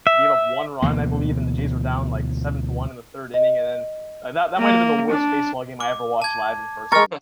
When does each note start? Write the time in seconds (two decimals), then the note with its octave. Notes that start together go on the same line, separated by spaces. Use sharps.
0.07 E5
0.82 D2 B2 E3 A#3
3.34 D#5
4.58 A#3
5.10 D4
5.80 D6
6.22 A5 G#6
6.92 G#3 A#4 C#6 F6 A6